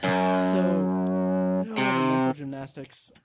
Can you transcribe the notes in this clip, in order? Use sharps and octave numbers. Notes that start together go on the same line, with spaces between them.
F#2
C3